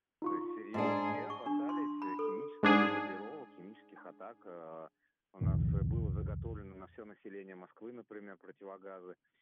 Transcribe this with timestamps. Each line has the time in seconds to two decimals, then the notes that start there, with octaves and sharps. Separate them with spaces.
0.22 D#4 F4 C#6
0.74 G#2 D4 G#4
1.30 C#6
1.46 D4
1.69 C6
2.02 B5
2.19 A4
2.63 G#2 D4 G#4
5.41 C2 F2 A#2 D#3